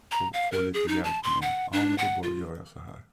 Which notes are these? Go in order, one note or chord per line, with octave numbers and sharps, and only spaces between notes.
A#5
F5
A#4
G#4
D#4
A5
C6
F#5
D4
F#5
F4